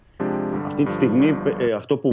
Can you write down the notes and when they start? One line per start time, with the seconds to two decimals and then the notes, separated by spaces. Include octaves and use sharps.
0.20 C3 F3 G#3 D4 G4
0.53 G2 D3 G3
0.86 G2 D3 F3
1.19 G1 G2 F3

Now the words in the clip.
Αυτή τη στιγμή ε, αυτό που.